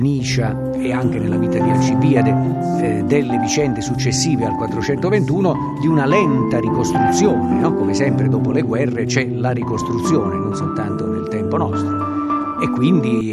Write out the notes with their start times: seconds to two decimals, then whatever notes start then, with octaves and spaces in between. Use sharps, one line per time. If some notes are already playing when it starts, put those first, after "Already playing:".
0.19 C3
0.47 C4
0.76 C4
1.04 F3
1.32 C4
1.60 C3 A5
1.88 C3
2.16 C3 F5
2.45 F3
2.73 D4
3.00 B3
3.29 D4 G5
3.57 D4
3.86 C3
4.13 F2
4.41 D4 A5
4.69 G3
4.98 C3
5.26 D2
5.54 D2 B5
5.83 B3
6.11 A3 C6
6.39 E3
6.66 F2 A5
6.94 F2 G5
7.23 B3
7.51 G3
7.79 D4
8.07 C3
8.36 B2
8.64 B2
8.92 B2
9.20 B2
9.49 F2
9.62 B5
9.76 F2 C6
10.05 G3 D6
10.33 D3
10.52 E6
10.61 E3 D6
10.89 A3
11.18 A3
11.45 G2
11.73 D4 E6
12.01 D4 D6
12.30 D4 D6
12.58 B3
12.86 A3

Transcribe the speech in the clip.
Nicea e anche nella vita di Alcibiade eh, delle vicende successive al 421 di una lenta ricostruzione, no? come sempre dopo le guerre c'è la ricostruzione, non soltanto nel tempo nostro. E quindi